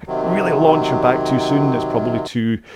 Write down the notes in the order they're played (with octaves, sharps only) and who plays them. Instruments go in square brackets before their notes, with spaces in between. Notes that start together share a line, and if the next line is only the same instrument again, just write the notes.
[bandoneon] C3 D#3 F#3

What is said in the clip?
really launch your back too soon, it's probably too,